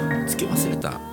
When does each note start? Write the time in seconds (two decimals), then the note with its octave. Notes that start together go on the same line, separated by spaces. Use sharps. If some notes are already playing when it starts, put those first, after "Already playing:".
Already playing: D#2 D#3 A#3 C#4 G#6
0.11 D#2 A#6
0.51 D#3 A#3 C#4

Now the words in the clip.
付け忘れたっ